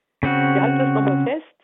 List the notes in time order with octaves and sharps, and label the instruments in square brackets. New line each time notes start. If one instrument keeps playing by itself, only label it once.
[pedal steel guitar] C#3 C4 F#4